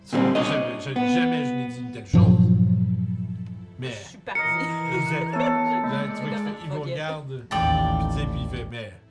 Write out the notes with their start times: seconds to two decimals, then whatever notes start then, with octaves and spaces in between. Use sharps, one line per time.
0.13 A#2 D3 G3 C4
0.35 D4 C#5 D#5
0.96 B3
2.13 G2 A#2 F3 F#3
4.35 E3 A#4 D#5 C#7
5.33 B3 A4 C#5
5.84 G#3 A#3 D5
7.51 A1 D#2 D5 G5 A5